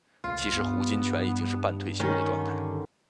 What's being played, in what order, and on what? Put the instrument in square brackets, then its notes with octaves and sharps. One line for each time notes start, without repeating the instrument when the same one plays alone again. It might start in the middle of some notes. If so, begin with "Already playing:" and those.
[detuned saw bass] C#2 [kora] F4
[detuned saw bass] G2 [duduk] B3
[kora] D#3 C#4
[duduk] D3